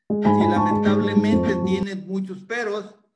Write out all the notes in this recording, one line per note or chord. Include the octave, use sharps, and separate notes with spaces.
G#3
G#2 G#5 B5
G#3 G#5 B5
G#3 A5 C#6
G#3
G#2
G#2
G#2
F2
F2
F#3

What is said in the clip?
Si lamentablemente tiene muchos peros